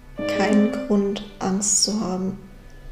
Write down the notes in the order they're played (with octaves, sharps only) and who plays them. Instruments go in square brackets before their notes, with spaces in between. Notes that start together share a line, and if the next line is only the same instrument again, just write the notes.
[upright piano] G#2 [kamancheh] D5
[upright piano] G#3
C4